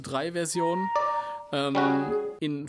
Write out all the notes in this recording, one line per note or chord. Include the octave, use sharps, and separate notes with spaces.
A#5
D5
G3 C#4 F#4 G#4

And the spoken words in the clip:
3 Version ähm, in